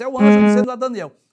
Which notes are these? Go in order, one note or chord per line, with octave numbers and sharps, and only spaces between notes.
G#3